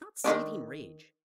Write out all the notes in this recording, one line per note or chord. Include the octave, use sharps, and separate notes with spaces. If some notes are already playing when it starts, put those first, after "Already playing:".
D#3 C#4 D4